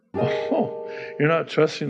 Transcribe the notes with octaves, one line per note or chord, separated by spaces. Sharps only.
D4 G4 G#4 A#4 D#5